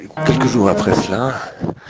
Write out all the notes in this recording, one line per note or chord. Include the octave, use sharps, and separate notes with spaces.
D#3
C3
F3
G#3
A#3